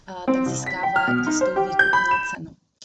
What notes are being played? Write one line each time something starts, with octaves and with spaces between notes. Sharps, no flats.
C4
C2
B6
G5
F6
B2
D#4
C5
G4
G6
B5
E7